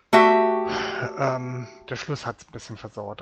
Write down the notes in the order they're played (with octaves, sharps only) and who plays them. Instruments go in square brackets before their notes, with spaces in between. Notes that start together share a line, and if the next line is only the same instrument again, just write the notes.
[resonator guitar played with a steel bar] A3 F#4 G4 E5